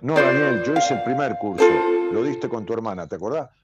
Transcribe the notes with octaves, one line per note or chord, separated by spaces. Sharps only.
F4 B4 C5 D5
F5
F4 A4 C5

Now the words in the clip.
No, Daniel, yo hice el primer curso, lo diste con tu hermana, ¿te acordás?